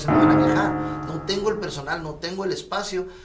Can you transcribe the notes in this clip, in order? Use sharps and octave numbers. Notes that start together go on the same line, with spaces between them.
D2 G#2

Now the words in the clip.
se me van a quejar. No tengo el personal, no tengo el espacio.